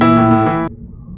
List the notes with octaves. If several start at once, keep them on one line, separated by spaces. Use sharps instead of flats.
E3 E4
A2
A2
E3